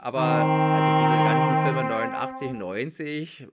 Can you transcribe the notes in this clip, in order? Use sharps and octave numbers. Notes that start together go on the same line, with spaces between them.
D#3 C4